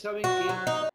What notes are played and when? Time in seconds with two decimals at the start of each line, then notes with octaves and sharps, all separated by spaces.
0.24 F#4
0.49 F#3
0.67 D#4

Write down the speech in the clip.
saben que